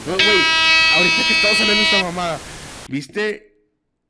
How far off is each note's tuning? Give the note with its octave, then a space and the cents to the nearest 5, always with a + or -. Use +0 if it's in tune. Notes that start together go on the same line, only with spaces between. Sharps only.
E4 -35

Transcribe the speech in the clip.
No, güey, ahorita que estaba saliendo esta mamada, ¿viste